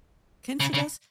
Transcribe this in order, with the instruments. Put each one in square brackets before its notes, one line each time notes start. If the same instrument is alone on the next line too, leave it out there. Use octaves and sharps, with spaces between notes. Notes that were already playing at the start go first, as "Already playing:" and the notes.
[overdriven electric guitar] C#3
C#3